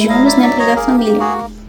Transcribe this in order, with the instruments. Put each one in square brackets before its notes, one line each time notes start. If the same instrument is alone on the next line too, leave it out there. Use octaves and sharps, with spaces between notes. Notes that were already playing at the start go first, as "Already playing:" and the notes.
Already playing: [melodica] E4
F#3 D#5 F5
D5 E5
F5
F#3 D5 E5
C#5 D#5
A#3 G#4 A#4
G4
A#3
F#4 G#4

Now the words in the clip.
de um dos membros da família.